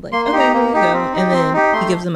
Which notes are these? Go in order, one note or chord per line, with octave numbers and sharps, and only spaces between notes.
A#3 C6
C6
D#4 G4
A#5
A#3
D#4 G4
C4
D#4 G4
C4
D#4 G4
A3 C6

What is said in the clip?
like, "Okay, here you go," and then he gives them